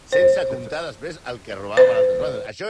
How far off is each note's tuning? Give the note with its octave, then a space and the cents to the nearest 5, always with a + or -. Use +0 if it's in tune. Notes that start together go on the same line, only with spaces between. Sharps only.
C5 +30
C5 -40